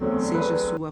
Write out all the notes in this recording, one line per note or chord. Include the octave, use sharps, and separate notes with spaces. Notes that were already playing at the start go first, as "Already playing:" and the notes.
Already playing: E2 D3 F#3 A3 C4
B4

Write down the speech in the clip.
seja sua